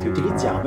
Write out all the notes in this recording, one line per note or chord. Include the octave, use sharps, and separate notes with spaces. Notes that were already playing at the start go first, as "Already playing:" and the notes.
Already playing: F#2
G#1